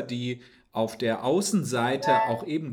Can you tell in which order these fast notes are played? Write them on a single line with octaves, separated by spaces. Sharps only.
C#5 A5 E5